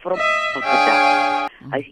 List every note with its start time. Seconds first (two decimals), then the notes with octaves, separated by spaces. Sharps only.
0.15 D#5 E5
0.64 D4 G#4 C#5 F5 G5 G#5